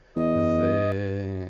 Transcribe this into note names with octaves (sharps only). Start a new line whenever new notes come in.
E2 D#5